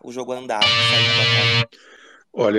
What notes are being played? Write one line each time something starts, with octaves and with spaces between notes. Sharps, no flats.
A#3 D5